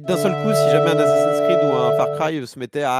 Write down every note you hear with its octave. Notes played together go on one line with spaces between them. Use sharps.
D3 E5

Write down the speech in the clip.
D'un seul coup, si jamais un Assassin's Creed ou un Far Cry se mettait à